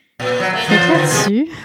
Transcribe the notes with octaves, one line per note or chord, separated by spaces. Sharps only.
A#2
F#3
A3 A#3
E3 F4 C5
D3 E3
B2 G#3